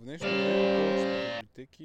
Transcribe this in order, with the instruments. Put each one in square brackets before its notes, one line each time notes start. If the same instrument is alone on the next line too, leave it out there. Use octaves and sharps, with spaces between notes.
[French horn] G3 [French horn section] C#4 C5 [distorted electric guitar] D5 F5